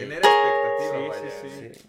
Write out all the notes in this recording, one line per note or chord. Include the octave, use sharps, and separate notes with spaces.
G#4 A#4 C#5